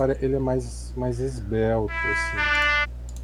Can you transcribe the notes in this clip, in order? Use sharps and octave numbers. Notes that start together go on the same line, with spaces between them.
E4
D4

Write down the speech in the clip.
ele é mais, mais esbelto, assim.